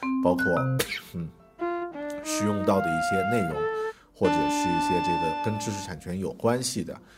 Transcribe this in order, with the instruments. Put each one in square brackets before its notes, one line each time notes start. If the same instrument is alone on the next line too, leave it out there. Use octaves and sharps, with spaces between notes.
[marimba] C4
F#6
C3
[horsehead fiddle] F4
D4
D#4
F5
A4
[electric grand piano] D4 [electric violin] A5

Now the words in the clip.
包括嗯，使用到的一些内容，或者是一些这个跟知识产权有关系的